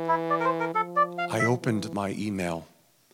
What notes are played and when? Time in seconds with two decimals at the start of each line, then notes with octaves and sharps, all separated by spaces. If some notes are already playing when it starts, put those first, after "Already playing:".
Already playing: E3
0.09 E4
0.30 D5
0.40 A#4
0.45 C5
0.60 A#4
0.74 F3 A4
0.96 D5
1.18 F5
1.39 E5
1.62 E3